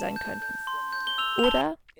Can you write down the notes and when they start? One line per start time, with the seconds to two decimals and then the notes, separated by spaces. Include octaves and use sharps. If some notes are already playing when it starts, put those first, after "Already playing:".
Already playing: A5
0.16 G6
0.42 G6
0.67 C6
0.93 G6
1.07 G7
1.18 E6 F7
1.39 F7
1.44 A5 G7